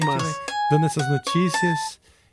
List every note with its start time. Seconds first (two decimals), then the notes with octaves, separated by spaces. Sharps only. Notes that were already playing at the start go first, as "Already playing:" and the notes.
0.01 A#5
0.19 C#5
0.48 G#5
0.99 F#5
1.27 C#5
1.54 A5